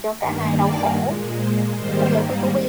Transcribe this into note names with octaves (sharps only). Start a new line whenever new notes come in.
G2 D#3 A#3
D5
A#2 G#3
C5
G#2 D#3 G3 A#3 C5